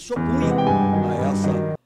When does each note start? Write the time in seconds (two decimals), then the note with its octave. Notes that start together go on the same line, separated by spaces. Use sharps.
0.16 E2
0.42 C3 E3 G#3
0.50 F#5
0.58 G5
0.67 G2 G#5
0.93 D#3 F#3
1.18 G2
1.44 D#3 F#3